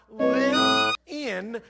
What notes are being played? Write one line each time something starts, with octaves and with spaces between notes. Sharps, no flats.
C2 B4 C#5 D#5
A2 D#6 F#6